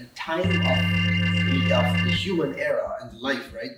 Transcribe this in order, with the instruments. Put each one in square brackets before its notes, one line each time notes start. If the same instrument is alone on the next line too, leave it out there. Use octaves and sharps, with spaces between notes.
[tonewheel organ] G2 F3